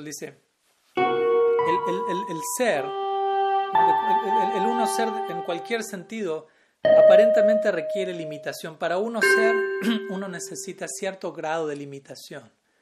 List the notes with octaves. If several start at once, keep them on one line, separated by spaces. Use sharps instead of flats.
F#4 A#4
B5
G4
G4 A5
D#5
G4 G6